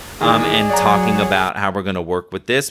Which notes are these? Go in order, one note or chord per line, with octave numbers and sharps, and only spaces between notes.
D#3 E3 G#3 G#4 D5 D#5
F#3 C#5 D5 F#5 A#5